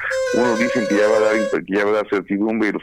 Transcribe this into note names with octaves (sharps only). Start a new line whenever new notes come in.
C5
B4
C#5
C5
C#5
B4
C5
C#5